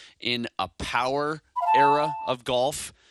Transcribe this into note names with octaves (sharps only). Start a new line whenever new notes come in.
B5
F5
A5